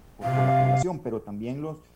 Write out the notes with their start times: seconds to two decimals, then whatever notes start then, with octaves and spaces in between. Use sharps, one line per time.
0.22 C3 F5